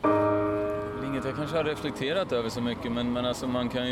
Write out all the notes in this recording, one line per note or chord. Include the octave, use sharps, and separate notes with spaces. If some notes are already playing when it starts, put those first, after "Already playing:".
G#2 D#4 D6